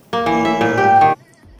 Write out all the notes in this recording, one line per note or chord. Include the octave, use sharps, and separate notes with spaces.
A#3
E3
E5
A#2
G4
D#3